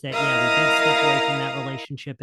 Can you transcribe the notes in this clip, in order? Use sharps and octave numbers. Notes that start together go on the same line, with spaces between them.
E4 A#4 D#5 F5 A#5 D#6